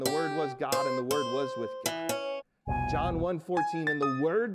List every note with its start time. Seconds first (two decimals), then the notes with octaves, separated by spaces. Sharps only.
0.05 G4
0.72 C5
1.11 C5
1.86 E3
2.09 C#4
2.67 F1 C2 B2 G#5
3.57 G#5
3.87 A6
4.02 D#6